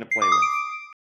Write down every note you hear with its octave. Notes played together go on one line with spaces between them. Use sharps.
C7
D6
D#6
D7